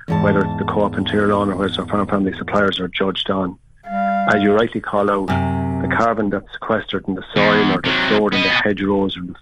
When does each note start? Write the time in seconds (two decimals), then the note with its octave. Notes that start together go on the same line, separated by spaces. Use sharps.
0.08 E2 G#2 A5
3.87 G3 F5
5.28 F#2 C3
7.37 E2
7.85 C3 F#3
8.32 B3 D#5